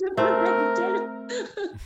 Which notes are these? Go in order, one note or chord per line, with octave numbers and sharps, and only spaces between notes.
A3 C4 A#4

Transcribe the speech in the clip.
Som pred riaditeľom.